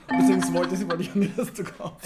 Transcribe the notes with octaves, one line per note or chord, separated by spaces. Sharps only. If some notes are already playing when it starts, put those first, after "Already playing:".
C4 F5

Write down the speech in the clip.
Beziehungsweise wollte ich, wollte ich nie, dass du kaufst.